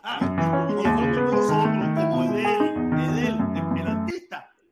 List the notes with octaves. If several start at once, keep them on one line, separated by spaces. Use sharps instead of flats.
F#2
E3
C#4
G#3
D#2
C#3
B3
G#3
D#3
A3
D#3
E4
B2
G#3
G#4
D#4
E2
D#3
E2
A3
F#2
E3
F#2
A3